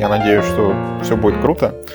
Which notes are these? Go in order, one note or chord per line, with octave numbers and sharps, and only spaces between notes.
G#5
G5
F5
D#5
F3 C#5
A#2
F3
G#3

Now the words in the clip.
Я надеюсь, что все будет круто.